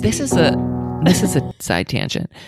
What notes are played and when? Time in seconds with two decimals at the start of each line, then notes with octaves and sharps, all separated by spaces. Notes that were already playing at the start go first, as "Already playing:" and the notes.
Already playing: E2 B2 F#3
0.31 E2 B2 F#3
1.13 E2 B2 F#3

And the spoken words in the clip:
This is a this is a side tangent,